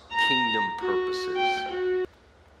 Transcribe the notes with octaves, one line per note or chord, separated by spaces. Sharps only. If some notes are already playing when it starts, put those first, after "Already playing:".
A#5
F#4
G5
F#4